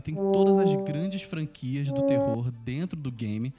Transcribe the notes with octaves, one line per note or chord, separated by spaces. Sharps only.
G3
C#4